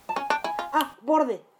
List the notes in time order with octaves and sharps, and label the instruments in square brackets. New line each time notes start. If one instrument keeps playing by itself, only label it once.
[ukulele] A5
[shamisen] C#4 [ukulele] G#5
[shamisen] D4 [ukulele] G5
[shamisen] E4 [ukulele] G#5
[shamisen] F4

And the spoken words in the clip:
Ah, borde.